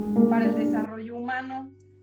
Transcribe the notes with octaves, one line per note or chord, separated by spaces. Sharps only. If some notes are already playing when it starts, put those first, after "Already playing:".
Already playing: G#3
A#3
D4